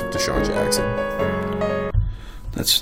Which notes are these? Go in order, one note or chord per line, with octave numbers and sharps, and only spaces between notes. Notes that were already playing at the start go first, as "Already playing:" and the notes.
Already playing: A#2 F#3 A#3 C#4 C#5
C#5
D#3 G#3 D#4 C#5
B4
C#5
C#5
F#2 C#3 G#3 C#5
D#5
C#5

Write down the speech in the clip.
of DeSean Jackson. That's